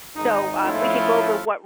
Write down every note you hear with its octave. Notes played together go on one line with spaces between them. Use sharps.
G#1 D#4
A2 F3 A3 C#4 E4 F4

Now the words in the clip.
So um, we could go over what